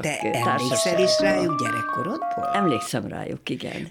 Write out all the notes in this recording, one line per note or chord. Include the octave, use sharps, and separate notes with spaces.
G#5
C#6
E5
D#5
D4
D6
G6
C#6
F5
D#6
D#6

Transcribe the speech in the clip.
Te emlékszel is rájuk gyerekkorodból? Emlékszem rájuk, igen.